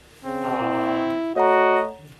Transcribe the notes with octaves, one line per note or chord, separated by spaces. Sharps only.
C#3 C4
E4
A3 F#4 C#5 D#5 F#5 A#5